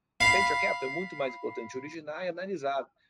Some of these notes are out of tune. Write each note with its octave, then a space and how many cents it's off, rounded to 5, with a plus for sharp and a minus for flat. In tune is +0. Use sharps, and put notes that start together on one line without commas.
F5 +0 B5 +0